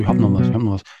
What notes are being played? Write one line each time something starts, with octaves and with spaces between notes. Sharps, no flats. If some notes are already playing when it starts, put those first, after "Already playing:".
B2 F#3 B3
B2 F#3 B3